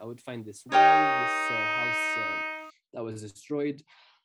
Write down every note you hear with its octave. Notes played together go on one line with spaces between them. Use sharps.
D#4 G4 A#4 C#5